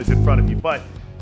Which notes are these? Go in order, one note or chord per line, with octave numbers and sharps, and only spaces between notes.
G#1